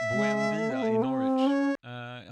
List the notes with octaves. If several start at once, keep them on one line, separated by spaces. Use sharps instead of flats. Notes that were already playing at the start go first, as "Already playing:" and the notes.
Already playing: E5
G#3
A3
C4
A3
C4
C#4 C#5